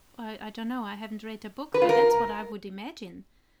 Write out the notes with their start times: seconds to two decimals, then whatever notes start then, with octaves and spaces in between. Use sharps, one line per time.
1.74 B4
1.82 F4
1.89 A#4